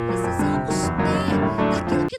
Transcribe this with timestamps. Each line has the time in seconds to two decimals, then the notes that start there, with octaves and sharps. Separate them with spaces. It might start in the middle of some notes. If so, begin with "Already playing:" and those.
Already playing: A#2
0.09 F#3 A#3
0.24 F2
0.39 D3 G3
0.54 C3
0.68 D#3 F#3
0.83 E2
0.98 C#3 F#3 A#3 D#4
1.13 F#2
1.28 D3 G3 A#3
1.42 A2
1.58 F#3 A3 D4
1.73 F2
1.87 F3
1.92 D3